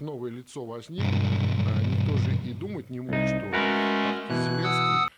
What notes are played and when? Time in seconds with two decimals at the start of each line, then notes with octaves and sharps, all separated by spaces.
0.99 B1 G2
3.09 C2 D#4
3.53 G#3 A3 C#4 F#4 A#4 B4
4.30 B2 E3 F#6
4.64 F#5 D#6 E6